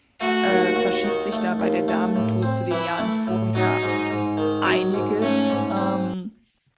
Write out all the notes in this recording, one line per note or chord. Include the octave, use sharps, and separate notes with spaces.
A3 F#4
D#2
D#2
D#3
A3
D#2
A3
A2
C4
E3 E4
A3
A2
F#3 D#4
G#2
G#2
D#3
F#3
G#2
A3 C#4
G#2
C4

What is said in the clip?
äh, verschiebt sich da bei der Damentour zu den Jahren vorher einiges. Ähm,